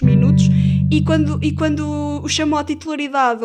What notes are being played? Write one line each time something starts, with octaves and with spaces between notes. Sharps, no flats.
F2 C#3 F#3 G3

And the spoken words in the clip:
minutos, e quando, e quando o chamou à titularidade